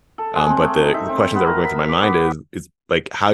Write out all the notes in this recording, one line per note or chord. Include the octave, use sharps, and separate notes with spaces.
A4
G#3
C4
A3
D#4
E5
C4
B3
A#4
B5
D6
B3